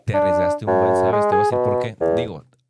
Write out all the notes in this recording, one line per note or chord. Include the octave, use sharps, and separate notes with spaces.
D4
F#2
G#3
G#4
B2
E2